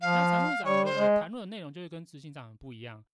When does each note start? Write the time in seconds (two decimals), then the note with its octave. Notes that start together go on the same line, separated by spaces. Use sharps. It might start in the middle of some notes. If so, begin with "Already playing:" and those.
0.01 F3 F5
0.65 G3 C#5
0.85 C5
0.95 G#3